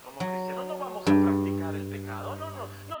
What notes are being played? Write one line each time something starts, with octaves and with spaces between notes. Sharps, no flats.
F#3
G2